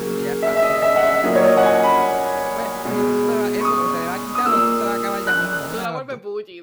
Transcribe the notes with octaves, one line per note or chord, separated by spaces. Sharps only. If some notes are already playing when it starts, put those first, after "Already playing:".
Already playing: C#3 F#3 A#3
E5
E5
D#5
E5
F#5
E5
A#2 F#3 A#3 D#5
C#5
D#5
F#5
G#5
B5
B2 G#3
C#6
D#6
D#6
A#2 A#3 E6
F#6